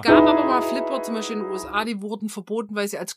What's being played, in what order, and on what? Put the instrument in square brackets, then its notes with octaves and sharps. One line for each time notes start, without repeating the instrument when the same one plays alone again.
[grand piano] D#4 E4 F#4 G#4 B4 E5